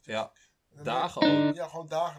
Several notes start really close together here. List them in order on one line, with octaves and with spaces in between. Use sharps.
D#4 D4 D3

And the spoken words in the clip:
Ja, dan dagen ook. Ja, gewoon dagen.